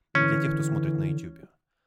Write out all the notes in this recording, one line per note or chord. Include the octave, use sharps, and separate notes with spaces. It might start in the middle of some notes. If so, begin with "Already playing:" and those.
D3 E3 C#4